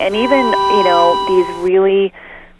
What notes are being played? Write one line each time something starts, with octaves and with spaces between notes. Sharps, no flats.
G4 B5